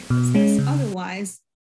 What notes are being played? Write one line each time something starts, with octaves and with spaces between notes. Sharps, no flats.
B2
G#3 C#4
C#3